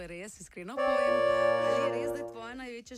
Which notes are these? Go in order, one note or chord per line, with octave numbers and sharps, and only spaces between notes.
C4 C#5 D5
A#2